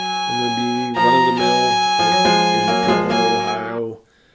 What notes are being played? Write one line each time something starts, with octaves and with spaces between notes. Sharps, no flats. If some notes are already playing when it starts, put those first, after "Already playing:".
Already playing: F#3 G#5
F3 A#5
F#3 G#5
F3
F#3
F3 G#3
F#3 A#3
F#3
F3 G#3
F#3 A#3 G#5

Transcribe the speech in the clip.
I'm going to be run of the mill at in McDonald, Ohio.